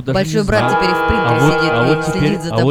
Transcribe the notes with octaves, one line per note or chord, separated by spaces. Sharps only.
D#3 E3 G#4